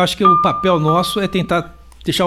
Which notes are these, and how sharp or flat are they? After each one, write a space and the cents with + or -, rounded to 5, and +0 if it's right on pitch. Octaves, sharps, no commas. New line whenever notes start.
D6 +40
D6 +15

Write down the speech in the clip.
acho que o papel nosso é tentar deixar